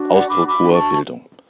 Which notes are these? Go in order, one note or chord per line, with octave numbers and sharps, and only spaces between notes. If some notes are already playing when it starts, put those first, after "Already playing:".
Already playing: D4 F#4
D5 F#5
B5 D6
B5 D6
A5 C#6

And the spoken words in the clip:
Ausdruck hoher Bildung.